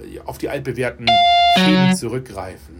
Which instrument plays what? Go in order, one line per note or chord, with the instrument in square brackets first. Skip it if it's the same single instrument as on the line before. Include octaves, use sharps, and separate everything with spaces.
[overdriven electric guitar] F5
F#3